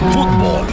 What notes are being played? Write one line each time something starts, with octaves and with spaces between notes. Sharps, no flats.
F#3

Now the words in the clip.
Fútbol,